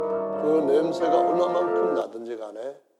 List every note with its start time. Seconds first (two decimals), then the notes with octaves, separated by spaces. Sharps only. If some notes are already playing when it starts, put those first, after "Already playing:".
Already playing: G2 D#3 E4 F#4
0.10 F#2
0.33 C#3
0.55 F3
0.78 F#2
1.00 C3 D#4 F4
1.23 F3
1.30 F4 G4
1.46 A#3 A#4
1.61 G4 A4
1.68 C3